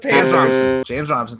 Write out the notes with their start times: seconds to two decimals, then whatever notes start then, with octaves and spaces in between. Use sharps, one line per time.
0.12 C#3
0.22 C3